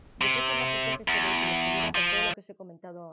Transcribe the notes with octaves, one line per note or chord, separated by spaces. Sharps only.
C3
E2
F3